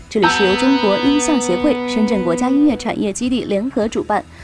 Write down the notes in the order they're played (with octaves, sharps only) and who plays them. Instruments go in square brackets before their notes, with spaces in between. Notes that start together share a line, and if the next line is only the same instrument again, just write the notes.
[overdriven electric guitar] B3 [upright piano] A#5 E6 G6